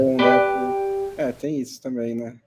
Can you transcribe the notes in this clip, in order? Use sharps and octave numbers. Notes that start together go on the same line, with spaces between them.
G4 B4 D5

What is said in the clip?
Bom, né? Por... É, tem isso também, né?